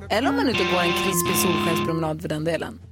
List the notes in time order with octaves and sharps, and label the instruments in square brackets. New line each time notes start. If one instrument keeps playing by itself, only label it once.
[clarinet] C#4
[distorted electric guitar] F#3 G3 [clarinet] F4
[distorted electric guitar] C#2 G#2